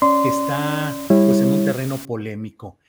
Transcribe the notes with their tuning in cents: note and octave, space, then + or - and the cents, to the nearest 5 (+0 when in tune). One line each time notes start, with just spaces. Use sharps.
C#4 +0 D5 +0 C6 -15
G3 +25 E4 +0 C#5 -25